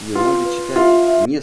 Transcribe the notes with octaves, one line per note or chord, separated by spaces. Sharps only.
F4 B4
B4
F4 E5
E5